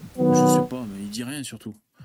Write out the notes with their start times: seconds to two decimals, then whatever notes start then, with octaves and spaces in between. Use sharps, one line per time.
0.18 D#3 F#3 B3